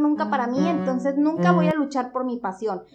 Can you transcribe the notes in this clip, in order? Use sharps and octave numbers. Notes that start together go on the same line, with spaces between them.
G#3
F#3
F3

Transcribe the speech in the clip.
nunca para mí, entonces nunca voy a luchar por mi pasión.